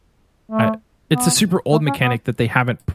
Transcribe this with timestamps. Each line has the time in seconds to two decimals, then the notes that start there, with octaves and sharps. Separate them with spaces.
0.52 A3
1.12 B3
1.72 A3
1.87 C#4
2.02 B3